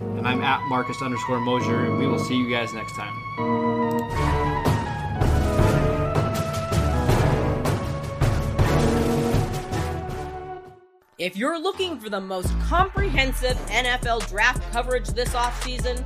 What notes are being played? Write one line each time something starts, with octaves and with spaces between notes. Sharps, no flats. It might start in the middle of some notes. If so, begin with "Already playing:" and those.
Already playing: G#2 F#3 A#3
C#6
B5
C#6
B5
A#5
B5
G#2 D#3 A#3 C#4 E4 C#6
C#6
A#2 A#3 D#4 B5
A#5
C#6
B5
G#5
A#5
G#5
C#3 G#3 B3 E4 F#5
D#5
D#5
E5
F#5
B2 F#3 B3 D#4 G#5
C#5
A#2 A#3 C#4 E4 F#4